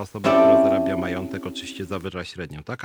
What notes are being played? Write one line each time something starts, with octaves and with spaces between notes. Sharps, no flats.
C4 C#4 E4 G4 A4 D5